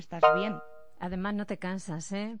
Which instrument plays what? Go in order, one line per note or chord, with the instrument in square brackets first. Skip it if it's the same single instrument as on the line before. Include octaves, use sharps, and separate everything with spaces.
[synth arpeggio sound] A#4 D#5 F#5 C6 D#6 F6